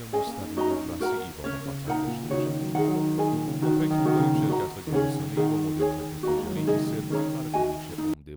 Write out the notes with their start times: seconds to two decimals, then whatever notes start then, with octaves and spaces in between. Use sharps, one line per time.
0.13 C#4 G#4 D#5 G#5
0.27 A#3
0.41 D#4
0.57 D#4 F#4 D#5 A#5
0.70 C#4
0.86 A#2
1.00 F#4 A#4 F#5 A#5
1.44 C#3 C#4 A#4 C#5
1.66 C#3
1.87 A#2 D#4 A#4 F#5 A#5
1.98 C#3
2.08 A#2
2.23 D#3
2.30 C#3 D#4 F#4 C#5
2.46 D#3
2.60 F#3
2.75 D#3 G#4 D#5 F#5
2.88 F#3
2.96 D#3
3.18 D#3 G#4 D#5 G#5
3.32 A#2
3.48 C#3
3.62 D#3 D#4 F#4 D#5
3.76 F#3
3.91 D#3
3.99 C#3
4.05 D#3 F#4 A#4 F#5
4.20 C#3
4.34 A#2
4.49 F#4 D#5 F#5 A#5
4.87 D#3
4.92 C#3 C#4 G#4 C#5 F#5
5.37 D#3 G#4 D#5 F#5
5.79 G#4 C#5 G#5
6.23 A#3 F#4 D#5 A#5
6.38 G#3
6.47 F#3
6.57 D#3
6.67 C#3 D#4 G#4 D#5
7.10 D#3 C#4 G#4 C#5 A#5
7.54 F#4 D#5 G#5
7.98 D#4